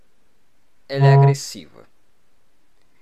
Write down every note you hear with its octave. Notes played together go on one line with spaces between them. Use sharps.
C#3